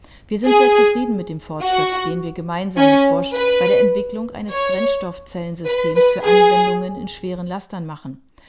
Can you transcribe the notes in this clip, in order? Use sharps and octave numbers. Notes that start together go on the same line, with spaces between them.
G#4
F#4
C#4
B4
C#5
B4
B4
G#4